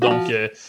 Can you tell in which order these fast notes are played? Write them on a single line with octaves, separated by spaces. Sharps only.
F#4 E3 F3